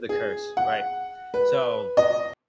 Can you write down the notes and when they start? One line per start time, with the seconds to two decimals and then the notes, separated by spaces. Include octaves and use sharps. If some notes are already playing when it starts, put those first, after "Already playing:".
0.09 G#4
0.57 F#5
1.34 B4
1.97 D#5